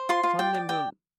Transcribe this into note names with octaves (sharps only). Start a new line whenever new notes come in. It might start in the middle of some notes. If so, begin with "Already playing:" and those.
Already playing: C5
F4 C6
F4
D5 G5
D5
G4 G5